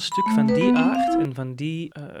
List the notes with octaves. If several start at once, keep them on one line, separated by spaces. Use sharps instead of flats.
B5
A3
B4
B3
C4
F5
E4